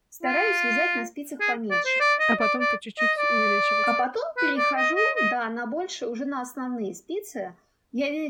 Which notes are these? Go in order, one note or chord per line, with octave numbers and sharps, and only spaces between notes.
F4
G#4
D5
C5
D5
D#5
D5
D5
D#5
D5
B4
D5
D#5
D#5
D#5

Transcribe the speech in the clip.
стараюсь вязать на спицах поменьше. А потом по чуть-чуть увеличивать. А потом перехожу, да, на больше, уже на основные спицы. Я